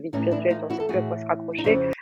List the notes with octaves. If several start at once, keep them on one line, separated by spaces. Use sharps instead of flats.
A2 E3 C#4 D#4
D4 E4
D#4 F4
E4 F#4
A4
A2 E3 F#4 G#4
D#4
F2 C#3 F3 C4 D4